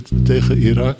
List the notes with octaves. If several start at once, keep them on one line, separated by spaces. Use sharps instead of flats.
B1